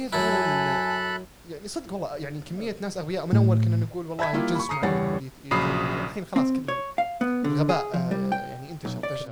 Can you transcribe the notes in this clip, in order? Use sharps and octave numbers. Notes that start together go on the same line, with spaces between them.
F#2 E4 A4 G#5 A5 B5 F#6
A2
E5 A5 B5 G#6 B6
G3 A#3 E4 F4 G4
B5 C#6
A#5 D#6 C7 C#7
E2 G2 G3 C#5 F#5 A6
A#1 C#3 F#3 B5 D#6 C7
C4
C#5
F5
B3
D3
G#4
F3
G3
G5
B1
D5